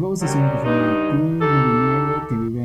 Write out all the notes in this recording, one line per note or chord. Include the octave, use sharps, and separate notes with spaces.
F#2 F#3 G3
G2 D#4
D#4 G4 A4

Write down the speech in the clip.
Bose es una persona queer, no binaria, que vive